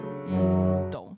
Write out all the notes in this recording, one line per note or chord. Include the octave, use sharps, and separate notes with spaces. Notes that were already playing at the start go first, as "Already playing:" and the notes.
Already playing: C#3 F#3 A3 D4
F#2 F#3